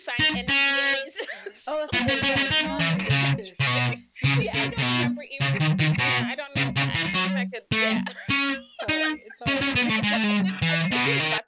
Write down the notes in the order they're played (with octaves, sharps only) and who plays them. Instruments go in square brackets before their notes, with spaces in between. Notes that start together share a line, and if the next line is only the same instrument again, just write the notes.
[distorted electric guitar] D#4
C#4
B3
C#4
C#4
C#4
D#4
E3
C#3
C#3
B2
C#3
C#3
C#3
B2
C#3
D#3
D#3
B2
C#3
C#3
E3
F#3
A3
C#4
D#4
C#4
C#4
B3
A3
G#3
A3
G#3
E3
B2
C#3
D#3